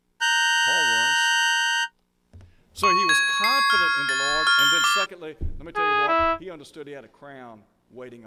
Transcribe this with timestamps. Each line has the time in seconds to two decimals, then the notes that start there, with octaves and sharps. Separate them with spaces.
0.21 A#5 F#6 G6
2.83 C#6
3.09 G#6
3.44 C7
3.70 F6
4.09 A6
4.47 F6
4.59 G7
4.84 D6
5.76 G#4
6.08 E4